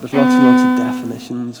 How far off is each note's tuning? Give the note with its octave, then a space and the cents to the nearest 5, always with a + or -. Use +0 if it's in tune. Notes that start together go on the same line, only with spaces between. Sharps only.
B3 +40